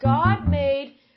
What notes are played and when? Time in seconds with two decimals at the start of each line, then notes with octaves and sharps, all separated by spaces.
0.05 A#2
0.25 A2
0.46 F2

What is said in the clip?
God made